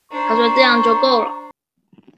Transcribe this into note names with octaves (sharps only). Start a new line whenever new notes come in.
D4 C5 A#5 C#6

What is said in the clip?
他说这样就够了。